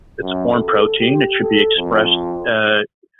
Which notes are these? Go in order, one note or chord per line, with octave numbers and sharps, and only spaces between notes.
F#2
A4
G4
A4
F2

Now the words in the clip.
it's a foreign protein. It should be expressed, uh,